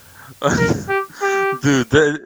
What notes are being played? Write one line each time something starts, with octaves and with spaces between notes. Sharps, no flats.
A#4
G4
G4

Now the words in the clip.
Dude, the